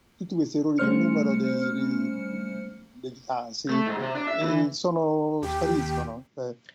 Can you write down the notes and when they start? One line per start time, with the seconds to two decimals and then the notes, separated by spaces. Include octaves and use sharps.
0.78 G3 A3 C#4 C5 F6 C#7
3.69 A3
3.87 G#2
3.99 C3
4.15 D4
4.27 E5
4.41 E3
5.42 D#2 G4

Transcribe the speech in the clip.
tutti questi errori del numero dei, dei casi eh, sono, spariscono, eh,